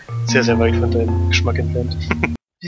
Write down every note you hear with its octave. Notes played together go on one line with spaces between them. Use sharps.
A#2
A#3
F2
F4
C4
F2
F2
D#3
D#2
D#2
A#3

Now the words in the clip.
sehr, sehr weit von deinem Geschmack entfernt.